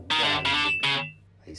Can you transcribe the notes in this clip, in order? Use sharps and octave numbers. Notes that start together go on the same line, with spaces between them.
D#3
D3
C#3
D3
C#3